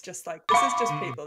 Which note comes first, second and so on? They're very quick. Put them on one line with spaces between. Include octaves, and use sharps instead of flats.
D6 B5 F5 C#6